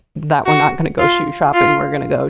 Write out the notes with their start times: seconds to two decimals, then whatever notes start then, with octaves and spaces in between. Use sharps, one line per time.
0.46 F#4
0.99 F4
1.54 F4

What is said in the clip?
that we're not going to go shoe shopping, we're going to go